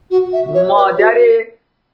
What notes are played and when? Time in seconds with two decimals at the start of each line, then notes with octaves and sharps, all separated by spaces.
0.10 F#4
0.32 E5
0.54 C#5
0.75 B4
0.97 F#4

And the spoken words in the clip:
مادر